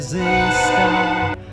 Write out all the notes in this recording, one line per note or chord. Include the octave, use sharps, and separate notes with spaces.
D#4 B4 C5 F#5 A5